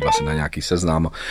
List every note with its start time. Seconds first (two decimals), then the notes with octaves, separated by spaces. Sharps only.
0.02 B4
0.08 A5
0.14 A#4